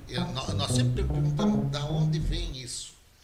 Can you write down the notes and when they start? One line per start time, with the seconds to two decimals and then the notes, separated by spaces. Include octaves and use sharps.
0.18 F3
0.48 G2
0.70 B2
0.96 C2
1.10 D3
1.39 G#3
1.54 C#3
1.90 D#3
2.21 F1